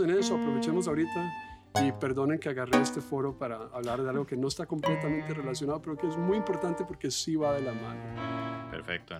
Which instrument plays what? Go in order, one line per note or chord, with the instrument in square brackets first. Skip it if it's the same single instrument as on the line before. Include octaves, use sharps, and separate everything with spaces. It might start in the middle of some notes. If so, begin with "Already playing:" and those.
[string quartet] A#3
A5
[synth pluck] G#2 F#5 G#6 C#7
B3 D#4 C#5 G5
[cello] D#3 [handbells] C#5 B5
[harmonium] D4 A#4 D5
[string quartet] A#2 [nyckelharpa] D5
[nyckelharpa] C#4 E4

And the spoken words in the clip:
en eso, aprovechemos ahorita y perdonen que agarré este foro para hablar de algo que no está completamente relacionado, pero que es muy importante porque sí va de la mano. Perfecto,